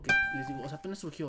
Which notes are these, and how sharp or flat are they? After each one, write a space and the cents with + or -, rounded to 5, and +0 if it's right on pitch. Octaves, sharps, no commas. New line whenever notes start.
G5 +10